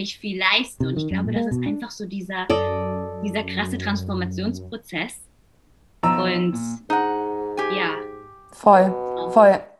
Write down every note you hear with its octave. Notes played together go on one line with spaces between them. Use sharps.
C3
D#3
F#2
A#2
A#3
B2
D4
F#2 A4 D5 D#5
B1 F3 A#5 E6
A#2
G#2 D#4 F#5
G4 G#5
B2